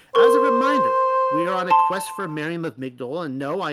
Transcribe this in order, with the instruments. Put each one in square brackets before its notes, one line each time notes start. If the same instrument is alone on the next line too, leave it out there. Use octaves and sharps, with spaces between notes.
[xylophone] A#4 C#6 [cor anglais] C5
[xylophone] A5 C6